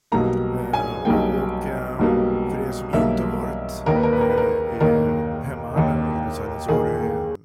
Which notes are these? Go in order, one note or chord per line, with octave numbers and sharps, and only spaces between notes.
B1 B2 G3 A#3 A#5
G#5
B1 B2 G3 A#3 G5
B1 B2 G3 A#3
B1 B2 G3 A#3 E5
D#2 D#3 A#3 A#4
B4
A#4
B4
A#4
B4
A#4
D#2 D#3 A#3 A#4
D#2 D#3 A#3
D#2 D#3 A#3 G#4